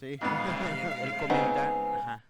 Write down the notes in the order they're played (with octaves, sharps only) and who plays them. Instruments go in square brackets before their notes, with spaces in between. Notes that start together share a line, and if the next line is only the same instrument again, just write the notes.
[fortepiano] F2 G#2 B3 [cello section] G#3 F5
[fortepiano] C#3 [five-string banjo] B3 C4 D#4 [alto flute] G#5